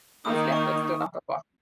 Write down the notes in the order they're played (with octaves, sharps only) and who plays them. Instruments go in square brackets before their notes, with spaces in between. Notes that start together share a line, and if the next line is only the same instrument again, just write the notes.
[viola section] D#3 A#3 D#4 [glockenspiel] D#6
[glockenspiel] C#6
D#6